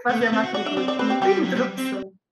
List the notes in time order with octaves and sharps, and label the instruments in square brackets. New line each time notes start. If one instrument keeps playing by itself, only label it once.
[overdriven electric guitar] A3
B3
C4
F#4
[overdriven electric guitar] F#4 [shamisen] D5
[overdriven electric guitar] D4 [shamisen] E5
[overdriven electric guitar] C4 [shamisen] D5
[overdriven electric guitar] C4 [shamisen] D5
[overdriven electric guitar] C4 [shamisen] B4
[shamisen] G4
[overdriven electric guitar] G3 [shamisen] G4
[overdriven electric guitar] F#3
G3
C4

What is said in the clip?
fazer a matrícula. Tipo, não tem muita opção.